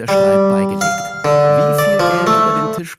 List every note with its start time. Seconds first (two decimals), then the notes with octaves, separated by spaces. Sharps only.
0.08 G3
0.81 F5
1.25 D3
1.79 D5
2.00 F3
2.27 A3